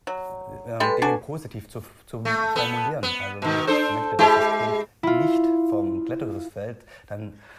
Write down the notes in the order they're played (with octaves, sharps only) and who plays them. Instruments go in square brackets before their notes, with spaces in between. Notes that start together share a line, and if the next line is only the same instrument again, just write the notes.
[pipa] F#3
[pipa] G3 G#3 [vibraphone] A4 B4
[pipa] D4 F#4 G#5
[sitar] A3
B3 A4
B3
B2 D#3
D4 A4 C5
G#3 E4 G4
[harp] E4 F4